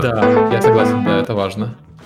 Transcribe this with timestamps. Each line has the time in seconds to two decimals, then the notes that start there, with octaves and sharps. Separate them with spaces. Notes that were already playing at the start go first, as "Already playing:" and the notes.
0.22 A2 B3 B4
0.36 A3 A4
0.51 G3 G4
0.64 A3 A4
0.78 A2 B3 B4
1.06 E3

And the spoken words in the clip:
Да, я согласен, да, это важно.